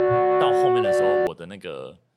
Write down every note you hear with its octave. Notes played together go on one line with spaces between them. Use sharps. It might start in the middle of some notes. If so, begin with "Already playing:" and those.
Already playing: F#4 D5
F#4 D5